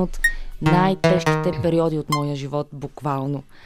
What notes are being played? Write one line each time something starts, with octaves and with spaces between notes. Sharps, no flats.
A#6
D#3
E3
D#3
C6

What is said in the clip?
от най-тежките периоди от моя живот, буквално.